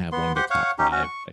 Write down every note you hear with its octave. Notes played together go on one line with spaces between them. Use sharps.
B3 C6
G4 C5 F#5 C6
C#5 F5 F#5 C#6
C#4 D#4 G4
C#4 F#4
C#6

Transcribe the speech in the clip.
have one of the top five I